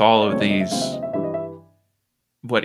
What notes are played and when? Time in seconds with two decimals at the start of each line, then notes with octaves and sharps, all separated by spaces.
0.15 D#5
0.22 D5
0.29 E2 C#3 F#3 A3 C4 C#5
0.40 D5
0.50 D#5
0.60 E5
0.71 E2 C#3 F#3 A3 C4 F5
0.82 E5
0.92 D#5
1.03 E5
1.13 G2 E3 G3 E5
1.24 D#5
1.34 E5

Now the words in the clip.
all of these what